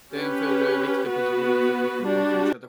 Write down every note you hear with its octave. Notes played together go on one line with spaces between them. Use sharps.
C#4 G4 B4
B3 F#4 B4
G3 D4 F#4